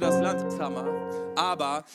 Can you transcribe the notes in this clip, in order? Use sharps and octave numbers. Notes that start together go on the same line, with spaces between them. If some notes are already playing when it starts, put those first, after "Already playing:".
C#3 F#3 C5
A#4
A#4